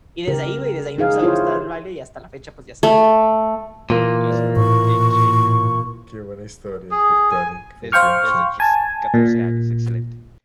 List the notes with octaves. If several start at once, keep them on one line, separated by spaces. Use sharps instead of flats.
C#3 G4 A#4
D#4 G#4 F5
E4 F4 G4 C5 C#5
A3
A#2 E3 A#3
D5
A2 C#6
G#4
G#5
C5 F5 G5 C#6 F6
G#5 A5
A#2